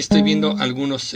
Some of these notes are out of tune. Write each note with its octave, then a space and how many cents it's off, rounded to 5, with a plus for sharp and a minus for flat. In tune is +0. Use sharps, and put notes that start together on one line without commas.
G#3 -20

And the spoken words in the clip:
estoy viendo algunos